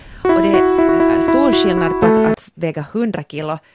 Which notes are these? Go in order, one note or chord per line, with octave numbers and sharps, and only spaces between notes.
F#4
E4
F#4
E4
F#4
E4
E4
F#4
F#4
A3 A4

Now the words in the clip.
Och det är äh, stor skillnad på att, att väga 100 kilo